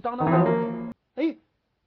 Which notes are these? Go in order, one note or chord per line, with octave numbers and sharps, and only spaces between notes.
D#3
E3
F3
F#3
A#3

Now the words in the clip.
当当当，哎。